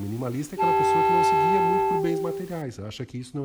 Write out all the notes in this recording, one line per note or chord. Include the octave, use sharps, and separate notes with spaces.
G4 A5